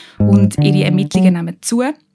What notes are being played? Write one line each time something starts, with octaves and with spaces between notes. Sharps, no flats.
G#2
D3
F#3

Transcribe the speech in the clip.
und ihre Ermittlungen nehmen zu.